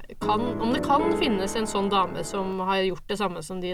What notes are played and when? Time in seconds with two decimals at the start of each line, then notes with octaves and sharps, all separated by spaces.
0.22 G#2 E3 G#3 G#4
0.35 D4
0.46 E4
0.70 E2 D3 F#3 D4
0.87 E4
0.99 A4
1.03 G#3 G#4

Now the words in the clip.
kan Om det kan finnes en sånn dame som har gjort det samme som de